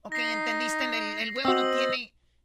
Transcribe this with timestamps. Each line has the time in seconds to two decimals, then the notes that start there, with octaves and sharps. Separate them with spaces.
0.12 D#4 A#6 C7
1.45 C4 F#4 C5 D#5 E6 F#7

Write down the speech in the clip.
Ok, entendiste, el, el huevo no tiene